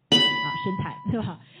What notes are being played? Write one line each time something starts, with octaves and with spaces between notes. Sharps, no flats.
B5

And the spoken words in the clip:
啊，生产对吧？